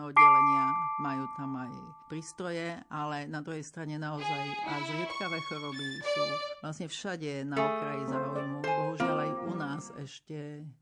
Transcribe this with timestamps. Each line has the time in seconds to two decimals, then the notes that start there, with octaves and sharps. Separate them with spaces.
0.16 A5 D6 C7 D7
4.19 G#4
4.67 E4
5.10 C#6
5.75 A6
6.05 D5
7.56 A3 G#4
8.08 C4 C5
8.36 D5
8.64 A4 C5 G#5
9.00 A#3 C4 F4
9.47 G3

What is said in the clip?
oddelenia, majú tam aj prístroje, ale na druhej strane naozaj a zriedkavé choroby sú vlastne všade na okraji záujmu. Bohužiaľ aj u nás ešte